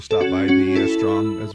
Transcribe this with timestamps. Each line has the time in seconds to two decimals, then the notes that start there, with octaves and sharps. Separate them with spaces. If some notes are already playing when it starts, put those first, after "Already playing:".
0.11 A4
0.20 C#4 F#4
0.48 C#4 F#4
0.75 E4 A4